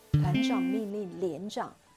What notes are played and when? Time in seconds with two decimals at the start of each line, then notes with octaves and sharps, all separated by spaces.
0.13 D3
0.24 D3
0.34 C4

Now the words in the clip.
团长命令连长